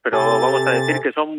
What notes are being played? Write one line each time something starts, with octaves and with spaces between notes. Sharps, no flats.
C3 G4 A4 G#5 A6